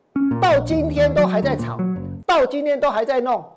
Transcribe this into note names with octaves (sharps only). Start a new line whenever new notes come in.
C#4
A#2
A#1
D#2
D#2
F#3
D2
A#2
F#3
F#1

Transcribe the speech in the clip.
到今天都还在炒，到今天都还在弄。